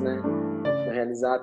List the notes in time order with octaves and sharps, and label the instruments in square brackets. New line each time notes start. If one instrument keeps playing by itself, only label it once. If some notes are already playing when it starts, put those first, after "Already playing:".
Already playing: [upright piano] G2 A3
E3 A3 D4
C#3 D5